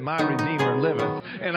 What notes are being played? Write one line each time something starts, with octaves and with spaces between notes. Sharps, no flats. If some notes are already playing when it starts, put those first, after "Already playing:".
D#3 F#3 B3 D#4
D#4
C#3 G#3 B3 G#4
D#3 F#3 B3